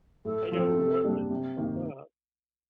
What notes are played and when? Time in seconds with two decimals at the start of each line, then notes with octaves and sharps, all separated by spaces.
0.25 A2 A4
0.52 F3 C4 A4
0.78 C3
1.04 G3 A#3 D4
1.30 C3
1.57 D#3 A#3